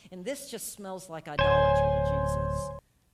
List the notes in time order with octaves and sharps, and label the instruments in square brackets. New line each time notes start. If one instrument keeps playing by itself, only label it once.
[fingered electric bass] D1 [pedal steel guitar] C5 G#5 [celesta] C#5